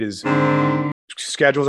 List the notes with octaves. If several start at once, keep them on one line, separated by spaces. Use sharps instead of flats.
G#2 D3 D#3 C4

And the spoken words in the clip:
is schedules